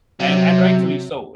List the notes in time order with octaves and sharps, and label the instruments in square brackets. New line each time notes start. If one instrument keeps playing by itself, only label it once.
[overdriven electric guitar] C3 [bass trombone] F#3